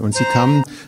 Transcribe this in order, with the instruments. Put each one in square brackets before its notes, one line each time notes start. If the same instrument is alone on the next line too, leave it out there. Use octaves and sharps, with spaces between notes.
[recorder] C5 [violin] A#5